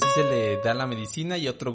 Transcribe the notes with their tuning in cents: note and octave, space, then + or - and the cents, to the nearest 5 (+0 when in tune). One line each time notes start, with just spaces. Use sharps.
C#5 +0